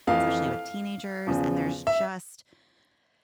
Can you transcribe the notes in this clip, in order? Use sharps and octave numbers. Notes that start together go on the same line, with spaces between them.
F2 E3 F5
E2 C#3 F3
E5